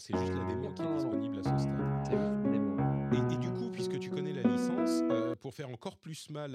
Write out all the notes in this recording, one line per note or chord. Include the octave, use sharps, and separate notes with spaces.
F#2
F#3
E4
C#4
C#2
C#3
G#3
C#4
C#2
B2
F#3
F#3
F#3
B3
E4
C#5